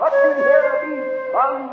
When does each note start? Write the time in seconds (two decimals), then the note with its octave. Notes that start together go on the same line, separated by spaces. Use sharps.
0.06 D5
0.11 C#5
0.30 D5
0.36 C#5
0.60 C5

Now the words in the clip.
put you here to be sons